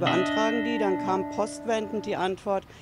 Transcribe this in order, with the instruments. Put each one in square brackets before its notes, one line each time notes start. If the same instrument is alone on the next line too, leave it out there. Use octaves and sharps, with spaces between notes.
[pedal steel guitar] D4 D#5 E5